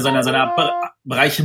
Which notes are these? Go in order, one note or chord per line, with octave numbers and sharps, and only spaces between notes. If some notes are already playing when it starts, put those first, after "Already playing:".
A#5
D5
A4
A#4
F4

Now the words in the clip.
seiner Be Bereiche